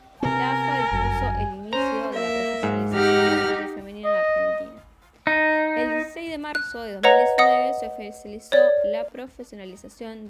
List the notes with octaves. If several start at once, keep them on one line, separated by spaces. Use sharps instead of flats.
C3 B3 A#4 G#5
G1 F#2
C#4 C5 A#5
A#3 E5
G#2
D#4 G4 F#5 F6
D#5
D#4
F#6
B4 C#5 D#5 F#5 A#5
D#5 F#5 D#6
C#5 D5